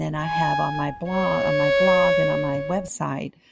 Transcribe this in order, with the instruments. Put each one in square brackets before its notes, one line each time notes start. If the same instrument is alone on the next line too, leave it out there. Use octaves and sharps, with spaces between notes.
[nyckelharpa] G#5
C#5